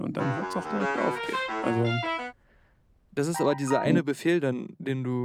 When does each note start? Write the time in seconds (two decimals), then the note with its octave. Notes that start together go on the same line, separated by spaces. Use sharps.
0.19 G2
0.41 F#2
0.63 D#2
0.80 C#3
0.95 B2
1.16 A#4
1.34 C5
1.48 A2
1.62 F#3
1.85 F5
2.03 E4
2.18 B3
3.34 G5 A#5 B5
3.68 A#5 D#6
3.85 C#3 G#3 B3 D4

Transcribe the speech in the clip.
Und dann hört es auch direkt auf. Also Das ist aber dieser eine Befehl dann, den du...